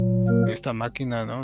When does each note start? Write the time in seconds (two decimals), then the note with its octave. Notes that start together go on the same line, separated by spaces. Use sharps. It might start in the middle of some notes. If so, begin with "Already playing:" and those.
Already playing: A#2 F#3
0.28 A#3 A#4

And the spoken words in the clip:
esta máquina ¿no?